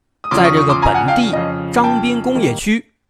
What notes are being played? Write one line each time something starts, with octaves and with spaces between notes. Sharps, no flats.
D#6
E2 C#3 F3 C6 D6
C#6 D#6
C#6 D#6
C6 D6
G#5 A#5
F#5 G#5
F5 G5
F2 C#3 F3 D#5
G5 A5
D#3 G3 A#3